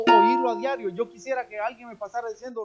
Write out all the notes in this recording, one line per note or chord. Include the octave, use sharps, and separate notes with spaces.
F4 A#5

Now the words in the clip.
oírlo a diario. Yo quisiera que alguien me pasara diciendo,